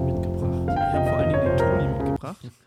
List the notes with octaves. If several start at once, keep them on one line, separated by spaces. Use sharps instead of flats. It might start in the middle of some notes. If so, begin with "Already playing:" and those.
Already playing: F1 F2 C3 F3
F1
F2 C3 F3
G1 F5
G5
F5
F2 C3 D#5
D#5
G1 D#5
C#5
F2 C3 C5
A#4
C#2
C#3